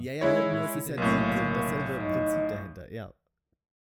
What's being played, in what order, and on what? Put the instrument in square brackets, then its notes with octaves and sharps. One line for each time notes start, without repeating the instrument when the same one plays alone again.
[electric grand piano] G#3 E4 C#5
[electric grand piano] B1 A2 [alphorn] A#3
[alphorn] D#4